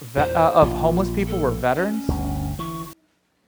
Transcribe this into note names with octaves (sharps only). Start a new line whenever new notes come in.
E2 A#2 C5
A#1 F4
A4
C#4
G1 D2
E3 C#6